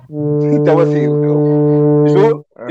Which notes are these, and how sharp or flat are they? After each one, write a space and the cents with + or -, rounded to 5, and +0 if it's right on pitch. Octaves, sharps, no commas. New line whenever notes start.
D3 +15